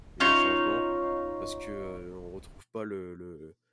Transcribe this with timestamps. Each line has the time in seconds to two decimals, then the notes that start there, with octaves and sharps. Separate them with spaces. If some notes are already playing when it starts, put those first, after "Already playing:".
0.20 C#4 D#4 F4 C#5